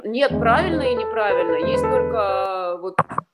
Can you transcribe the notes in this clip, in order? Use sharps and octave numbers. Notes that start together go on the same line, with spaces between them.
E2 D3 G#3
C5
B4
A4
B4
A4
B4
E2 D3 G#3 C5
B4
A4
B4
C5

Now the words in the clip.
нет правильно и неправильно. Есть только вот